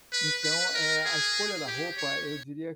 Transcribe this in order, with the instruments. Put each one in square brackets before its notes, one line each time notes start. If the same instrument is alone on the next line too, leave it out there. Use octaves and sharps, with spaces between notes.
[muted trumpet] B4
B4
A#4
G#4
G4
C#5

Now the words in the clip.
então, é, a escolha da roupa, eu diria